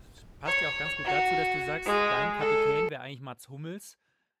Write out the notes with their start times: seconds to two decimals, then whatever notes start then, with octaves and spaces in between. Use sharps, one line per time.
0.45 C#5
1.05 F#4
1.86 G#3
2.39 A4